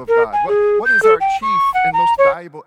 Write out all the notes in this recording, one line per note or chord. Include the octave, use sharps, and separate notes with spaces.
A#4
G#5
G#4
G6
A4
G5
C#6
F#5
A#5
C#5